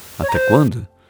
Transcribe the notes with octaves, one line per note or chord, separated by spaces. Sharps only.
C#5
A#5
C5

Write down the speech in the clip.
Até quando?